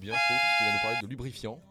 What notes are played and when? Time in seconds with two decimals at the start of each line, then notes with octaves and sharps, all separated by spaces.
0.11 F5 G#5